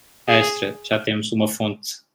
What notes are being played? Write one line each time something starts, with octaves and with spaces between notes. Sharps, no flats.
G#4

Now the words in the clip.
extra, já temos uma fonte